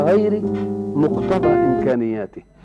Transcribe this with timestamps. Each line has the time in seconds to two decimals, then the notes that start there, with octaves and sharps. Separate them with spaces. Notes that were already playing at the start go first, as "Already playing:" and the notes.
Already playing: G#2 G3
0.43 G#2 G3
1.10 C2 A#2 G3
1.43 F4
1.77 G#3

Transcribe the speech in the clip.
غير مقتضى إمكانياته.